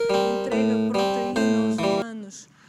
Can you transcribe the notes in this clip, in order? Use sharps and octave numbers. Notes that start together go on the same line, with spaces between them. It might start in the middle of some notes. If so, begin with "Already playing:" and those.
Already playing: A#4
G3 C4
A2
G3 C4
A2 C5
E3 G3